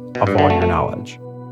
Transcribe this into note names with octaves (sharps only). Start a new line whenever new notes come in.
B2
G2
D3
A3
A3